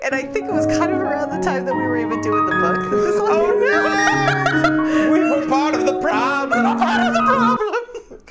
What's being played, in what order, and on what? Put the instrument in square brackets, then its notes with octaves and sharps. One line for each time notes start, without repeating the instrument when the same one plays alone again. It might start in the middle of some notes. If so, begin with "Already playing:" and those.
Already playing: [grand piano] C#5
[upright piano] C#4
[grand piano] F#5
[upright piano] G#2 [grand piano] D#5
[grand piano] F#5
[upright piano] C#4
[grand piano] G#5
[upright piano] F#3 [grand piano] G#5
[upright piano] G#2 [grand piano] A#5
[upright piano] G#2 [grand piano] C#6
[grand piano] D#6
[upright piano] F#3 [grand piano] G#6
[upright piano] G#3
G#3
[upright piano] D#4 [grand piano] G#6
[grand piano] A#6
[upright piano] C#3
[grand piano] G#6
[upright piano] D#4 [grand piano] F#6
[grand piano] C#6
[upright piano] D#4
D#4
F#4
C#4
A#3
[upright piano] A#3 [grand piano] F#6
[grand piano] D#6
[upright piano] A#3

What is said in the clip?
and I think it was kind of around the time that we were even doing the book that this all came out. Oh no! we were part of the problem. part of the problem.